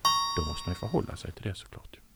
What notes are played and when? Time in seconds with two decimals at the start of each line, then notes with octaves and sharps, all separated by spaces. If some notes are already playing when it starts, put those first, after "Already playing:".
0.05 A#5 C#6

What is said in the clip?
Då måste man förhålla sig till det såklart.